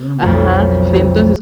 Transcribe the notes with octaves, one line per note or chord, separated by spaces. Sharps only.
B1 F2